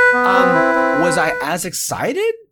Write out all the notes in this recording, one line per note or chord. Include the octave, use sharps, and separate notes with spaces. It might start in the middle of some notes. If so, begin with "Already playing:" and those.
Already playing: B4
B3
C4
E4
C4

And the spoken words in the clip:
Um, was I as excited?